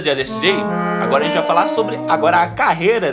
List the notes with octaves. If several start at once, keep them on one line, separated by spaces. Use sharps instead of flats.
C3
A3
G#3
F3
G#3
A#3
D4
D4
D#4
B2
D#4
A2
A2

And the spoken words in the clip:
de LSJ, agora a gente vai falar sobre agora a carreira